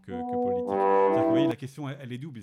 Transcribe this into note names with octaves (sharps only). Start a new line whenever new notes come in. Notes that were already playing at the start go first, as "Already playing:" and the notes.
B3
G2
E4